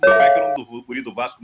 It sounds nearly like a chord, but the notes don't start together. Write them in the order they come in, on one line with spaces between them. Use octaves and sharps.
C#5 G#4 E5 A4 F5